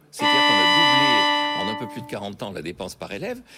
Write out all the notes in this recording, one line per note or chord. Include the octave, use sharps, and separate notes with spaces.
D4 B5